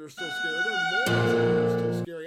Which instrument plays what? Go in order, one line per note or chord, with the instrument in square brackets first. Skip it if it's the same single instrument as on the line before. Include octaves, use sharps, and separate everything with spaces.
[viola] F#5
[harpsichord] A#1 F2 [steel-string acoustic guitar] A#2 [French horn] A#4